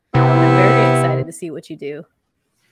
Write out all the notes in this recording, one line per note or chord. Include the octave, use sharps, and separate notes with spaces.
C3 B3 C4 E4